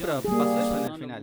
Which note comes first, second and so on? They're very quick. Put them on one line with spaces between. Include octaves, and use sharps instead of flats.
G#4 G3 A#3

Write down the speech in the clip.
No, pero pasó eso, en el final.